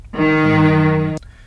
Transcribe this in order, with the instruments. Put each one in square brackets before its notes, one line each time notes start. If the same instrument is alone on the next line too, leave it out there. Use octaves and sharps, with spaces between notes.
[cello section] D#3